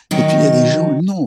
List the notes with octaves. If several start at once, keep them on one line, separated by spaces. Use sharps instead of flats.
D#3 F#3 D#4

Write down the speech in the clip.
Et puis il y a des gens, non,